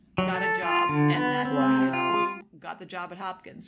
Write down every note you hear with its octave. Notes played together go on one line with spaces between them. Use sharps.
F#3
A4
F4
D3
B3
C4
F4